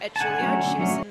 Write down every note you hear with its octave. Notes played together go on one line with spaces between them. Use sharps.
A5
D3 F#5 G#5
F#3 A3 C#4
D3
F#3 A3 C#4